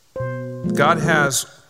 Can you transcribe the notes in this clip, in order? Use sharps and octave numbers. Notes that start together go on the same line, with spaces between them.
B2 C5
F3 G#3 A#3
D#3 F3 A4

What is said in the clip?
God has